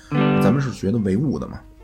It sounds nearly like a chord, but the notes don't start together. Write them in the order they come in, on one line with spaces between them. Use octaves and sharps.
D3 B3 G3 D4